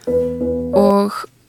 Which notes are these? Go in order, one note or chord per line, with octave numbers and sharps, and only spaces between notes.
E2 B4
E2 B4
C#5